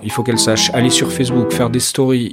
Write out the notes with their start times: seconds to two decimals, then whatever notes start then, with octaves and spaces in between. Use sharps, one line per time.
0.10 C3 G#5
0.33 E3 G#3 A5
0.57 F2 G#5
0.73 F5
0.81 C3 E3 B3
0.89 B4
1.04 F2
1.28 C3 E3 B3
1.52 E2